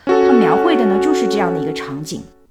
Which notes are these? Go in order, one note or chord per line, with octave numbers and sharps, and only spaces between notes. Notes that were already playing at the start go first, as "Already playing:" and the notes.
C#4 F#4 A4